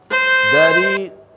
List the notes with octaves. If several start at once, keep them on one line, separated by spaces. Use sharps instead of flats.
C5